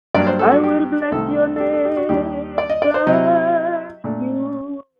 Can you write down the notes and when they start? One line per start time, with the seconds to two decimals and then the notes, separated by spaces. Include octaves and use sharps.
0.15 G2 F#3 A#3 D4 D5
0.27 C5
0.39 A4
0.52 F#4
0.63 G4
1.12 C2 C3 D#3 A3 A4
1.56 A4
1.60 G4
1.73 A4
1.85 G4
1.97 F#4
2.09 D#2 D#3 G3 D4 G4
2.58 D5
2.70 D#5
2.82 D5
2.94 C5
3.06 C3 F#3 C4 D#5
4.04 A#2 A3 D4